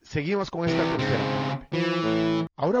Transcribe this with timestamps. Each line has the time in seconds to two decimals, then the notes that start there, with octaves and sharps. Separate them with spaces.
0.67 C2 C3 E3
0.99 G#2 C#3 C4
1.73 E3 F3
2.03 A2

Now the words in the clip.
seguimos con esta tercera parte. Ahora